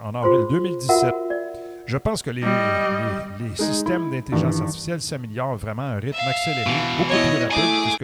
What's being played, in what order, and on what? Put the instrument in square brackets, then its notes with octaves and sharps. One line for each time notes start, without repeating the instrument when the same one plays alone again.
[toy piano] F4 G#4 C5 C6
F4 F#4 A#4 E5 F#5
D5
[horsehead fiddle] G3 D#5
[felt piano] G#3 D#4 G#4
E4
G2 D#3 E3
[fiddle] E5 F5
[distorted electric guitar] B2 E3
[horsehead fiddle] B3 E4 [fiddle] C#5 D#5
[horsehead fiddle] A3 E4 [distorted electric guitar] G#4 G#5 [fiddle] D6